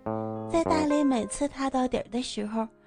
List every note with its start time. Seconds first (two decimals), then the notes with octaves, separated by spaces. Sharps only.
0.06 A2
0.66 F#2
0.90 C5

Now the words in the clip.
在大雷每次踏到底儿的时候，